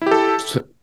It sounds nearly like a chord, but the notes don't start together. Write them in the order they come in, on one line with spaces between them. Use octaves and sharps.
E4 G4 A4